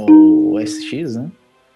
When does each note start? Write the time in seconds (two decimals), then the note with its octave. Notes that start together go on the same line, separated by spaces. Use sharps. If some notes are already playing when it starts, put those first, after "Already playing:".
0.08 D#4